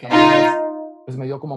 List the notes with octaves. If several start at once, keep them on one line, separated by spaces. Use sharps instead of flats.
D#4 F4